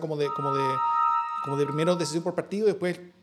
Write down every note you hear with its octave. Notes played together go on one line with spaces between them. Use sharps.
A#5 D#6 E6